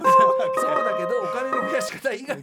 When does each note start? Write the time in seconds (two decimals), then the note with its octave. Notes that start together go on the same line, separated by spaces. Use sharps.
0.04 C5
0.57 D#5
0.76 D#5
1.52 D#5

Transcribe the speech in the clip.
そうだっけ。そうだけどお金の増やし方以外の。